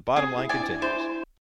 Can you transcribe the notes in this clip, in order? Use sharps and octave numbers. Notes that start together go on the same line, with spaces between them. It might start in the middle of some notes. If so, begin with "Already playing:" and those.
C4 G#4
E4
D5 G#5
D4
E4 C5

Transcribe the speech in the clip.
bottom line continues.